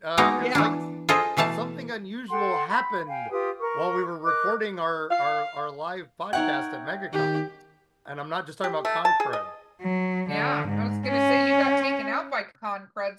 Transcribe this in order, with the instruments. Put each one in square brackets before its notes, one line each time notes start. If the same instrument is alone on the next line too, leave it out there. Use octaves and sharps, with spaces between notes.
[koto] G#3 A#3 B3 D#4 F#4 A#4
E3 D4
F4 G#4 A4 C5 D#5
B2 E3 A3 F5 A5
[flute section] A4 F#5 G5 C6
B5
F5 G5 G#5
F4 G4 B4 D#6
A#4 C#6
A#4 D#5 D6 F#6
[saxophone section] F5
[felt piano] D#4 E5 G5 [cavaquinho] A#4 C#5 F#5
[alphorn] D#3 [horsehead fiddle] G4
[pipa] G4
A3
A5
G#4
D#5
[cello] F#3
D3
G#2
C#4